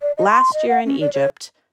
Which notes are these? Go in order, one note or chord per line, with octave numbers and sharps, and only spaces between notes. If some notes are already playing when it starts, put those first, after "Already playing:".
D5
D#5
C6
D#5
F#5
C#4
D5
C#5